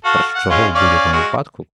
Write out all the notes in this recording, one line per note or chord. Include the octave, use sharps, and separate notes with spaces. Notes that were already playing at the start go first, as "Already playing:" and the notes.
F#4 A4 F5
F#5
G#3 C#4 F4
C#4 D5 F5
G#3 F#4